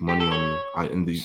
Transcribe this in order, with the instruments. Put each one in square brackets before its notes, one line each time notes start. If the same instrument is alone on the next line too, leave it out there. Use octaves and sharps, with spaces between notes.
[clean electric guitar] G4
A4
C#5